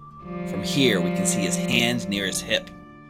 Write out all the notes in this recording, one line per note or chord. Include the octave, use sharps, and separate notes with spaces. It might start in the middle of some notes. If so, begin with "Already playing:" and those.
F3 G3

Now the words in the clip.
From here, we can see his hand near his hip,